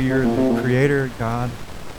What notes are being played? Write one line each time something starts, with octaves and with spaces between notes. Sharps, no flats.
C3
A#2
C3
A#2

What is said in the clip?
You're the Creator, God,